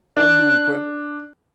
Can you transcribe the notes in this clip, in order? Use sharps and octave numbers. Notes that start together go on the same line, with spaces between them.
D4 F#6